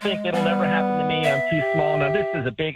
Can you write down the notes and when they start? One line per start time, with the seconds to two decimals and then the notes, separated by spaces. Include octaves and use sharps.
0.01 G#3
0.33 G3 B3
1.24 E5
1.62 G4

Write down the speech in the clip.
think it'll never happen to me. I'm too small. Now, this is a big